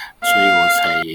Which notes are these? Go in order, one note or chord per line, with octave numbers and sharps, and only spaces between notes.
F5